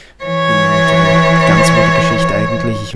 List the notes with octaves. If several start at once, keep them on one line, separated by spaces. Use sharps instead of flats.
E3 C#5